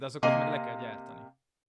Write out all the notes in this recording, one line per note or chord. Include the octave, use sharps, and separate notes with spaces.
C3 A#3 D#5 G#5